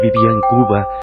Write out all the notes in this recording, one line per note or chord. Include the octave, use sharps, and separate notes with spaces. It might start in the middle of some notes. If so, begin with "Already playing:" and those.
Already playing: C5
D6
G5